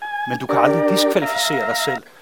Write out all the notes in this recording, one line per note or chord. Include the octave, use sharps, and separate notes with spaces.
G#5
D4 G4 A#4 D5
E5 F5 A#5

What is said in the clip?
men du kan aldrig diskvalificere dig selv